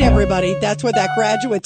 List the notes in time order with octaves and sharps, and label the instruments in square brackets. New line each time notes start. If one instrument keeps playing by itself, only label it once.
[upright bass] B1 F#3 [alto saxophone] C#5
[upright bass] D3
[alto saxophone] F#5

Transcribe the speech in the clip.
everybody that's where that graduate